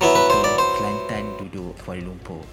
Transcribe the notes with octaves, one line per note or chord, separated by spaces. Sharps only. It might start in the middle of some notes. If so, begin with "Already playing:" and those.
F#3 B3 E4
B4
C5
D5
C5